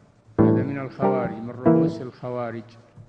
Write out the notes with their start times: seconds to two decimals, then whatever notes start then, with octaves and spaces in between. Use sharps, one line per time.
0.39 A2 E3 G3 D4
1.02 G3 D4 G4 A#4
1.66 E3 A#3 E4